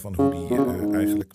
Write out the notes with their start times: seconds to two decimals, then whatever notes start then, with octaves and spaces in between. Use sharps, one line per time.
0.19 C#3
0.50 B2
0.57 C#3
0.65 B2
0.81 G#2